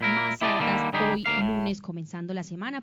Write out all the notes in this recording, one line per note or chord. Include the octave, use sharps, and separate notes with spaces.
A#2 E4 A#4
E4 G4 D5 D#5 A5
D3 D#3 G3 A3 A#3
D3 G3 D#4 G4 G#4
D2 A#3 F5
A2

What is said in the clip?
más altas hoy lunes comenzando la semana.